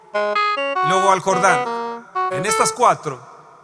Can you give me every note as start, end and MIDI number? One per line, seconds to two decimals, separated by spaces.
0.14 0.35 56
0.35 0.56 68
0.57 0.71 61
0.75 1.13 66
1.32 1.42 59
1.47 1.65 59
1.65 1.97 58
2.16 2.29 66
2.31 2.42 54
2.48 2.69 69